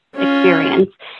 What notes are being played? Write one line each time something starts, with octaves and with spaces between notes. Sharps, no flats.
C#4 F4